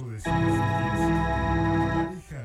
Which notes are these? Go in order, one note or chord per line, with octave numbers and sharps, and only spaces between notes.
C2 G#2 E3 E4 G#5 A#6